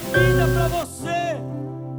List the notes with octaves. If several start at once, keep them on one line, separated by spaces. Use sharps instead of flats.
G#1 B2 F#4 C#5 G6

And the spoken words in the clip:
vida para você.